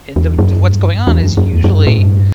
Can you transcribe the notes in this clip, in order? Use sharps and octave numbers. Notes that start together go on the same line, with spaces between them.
E2
F#2
G2
E2
F#2
F#2
E2
F#2
G2
A2
G2